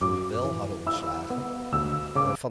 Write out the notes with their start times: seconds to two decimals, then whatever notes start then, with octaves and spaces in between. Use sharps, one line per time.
0.01 F#2 D6
0.44 E3
0.87 E4 E6
1.30 B3
1.73 D2 E6
2.15 C#3 D6